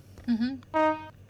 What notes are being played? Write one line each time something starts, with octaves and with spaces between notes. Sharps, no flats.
D#4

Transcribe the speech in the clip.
Μμμ.